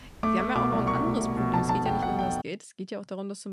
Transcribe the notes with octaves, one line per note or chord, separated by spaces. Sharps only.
A3 D6
A3
B2 D6
C2
C2 C#6
A3
B2
B2
F1 A5
F1 A5
B2 G5
B2 F#5
G5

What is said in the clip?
Sie haben ja auch noch ein anderes Problem. Es geht ja nicht nur um das Geld, es geht ja auch darum, dass zum